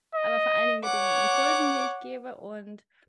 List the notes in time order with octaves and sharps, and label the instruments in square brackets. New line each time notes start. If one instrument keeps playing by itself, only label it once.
[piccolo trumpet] D#5
[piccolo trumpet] C#5 [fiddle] F#5 D6